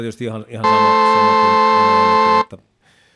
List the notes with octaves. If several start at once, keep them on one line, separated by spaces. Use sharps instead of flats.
A3 C5